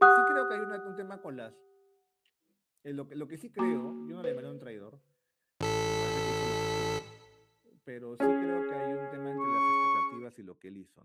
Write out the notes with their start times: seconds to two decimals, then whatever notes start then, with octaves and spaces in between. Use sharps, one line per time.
0.01 G4 F#5 D#6 F#6
3.59 A#3 F#4 A#5 D6
4.24 B4 C5
5.61 A1 A4 B6
8.20 C#4 G#4
9.40 C#6